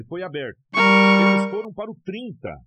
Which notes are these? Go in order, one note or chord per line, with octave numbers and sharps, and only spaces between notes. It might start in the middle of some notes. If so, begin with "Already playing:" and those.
G3 A#4 C#6